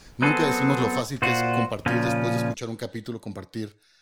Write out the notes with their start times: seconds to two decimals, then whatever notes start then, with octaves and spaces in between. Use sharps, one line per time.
0.22 F#3 B3 C4 G#4 A4
1.22 A#2 F4 F#4 C5
1.86 A#2 C#3 F3 C#4 F4